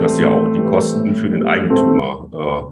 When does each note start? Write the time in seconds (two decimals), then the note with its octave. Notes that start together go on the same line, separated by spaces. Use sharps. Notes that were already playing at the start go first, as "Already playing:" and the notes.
Already playing: A2 E3 G3 A3 C4
0.18 A2
0.56 E3 G3
0.94 A2
1.32 G3
1.70 A2 A3 C4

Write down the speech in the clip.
das ja auch die Kosten für den Eigentümer,